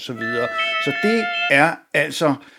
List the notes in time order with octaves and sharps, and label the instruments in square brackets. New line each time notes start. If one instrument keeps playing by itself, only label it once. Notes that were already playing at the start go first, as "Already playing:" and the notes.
[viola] E5 [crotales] A6
[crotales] C#7 E7 G7
[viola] F5 [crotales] A6
[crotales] E7 G7